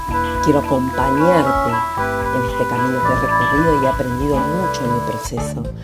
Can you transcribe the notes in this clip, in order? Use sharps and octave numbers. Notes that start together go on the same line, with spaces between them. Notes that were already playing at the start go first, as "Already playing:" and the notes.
Already playing: E4
B4
E4
E4
B4
C#4
E5
E4
B4
B4
B4
E4
D5
E4
B4
E4
E4
B4
E4
E4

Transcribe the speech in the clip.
Quiero acompañarte en este camino que he recorrido y he aprendido mucho en el proceso.